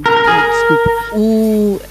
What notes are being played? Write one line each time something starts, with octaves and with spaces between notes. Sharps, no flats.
A#4
A#4
G#4
A#4